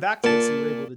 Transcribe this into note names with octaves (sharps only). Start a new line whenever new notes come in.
A#2 A5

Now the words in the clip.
back to it so you were able to